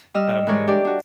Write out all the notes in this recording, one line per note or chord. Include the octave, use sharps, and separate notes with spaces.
G3 D#5 E6 F6
E3 G#3 A#4 C#5 D5
D4 G4 A4 D5
D4 F#4